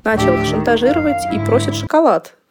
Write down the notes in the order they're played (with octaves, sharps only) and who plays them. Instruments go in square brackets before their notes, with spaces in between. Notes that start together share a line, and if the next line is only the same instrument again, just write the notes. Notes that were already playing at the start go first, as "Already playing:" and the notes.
[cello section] D2 A2 F3 D4 G4 E5
D#3
F#2 F5
G#2 D3 E4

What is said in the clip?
Начал их шантажировать и просит шоколад